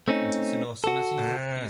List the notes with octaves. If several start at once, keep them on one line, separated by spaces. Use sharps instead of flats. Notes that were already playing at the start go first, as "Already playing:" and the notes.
A3 C4 C#4 D#4
F#4 A4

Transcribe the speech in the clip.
Entonces no son así Ah.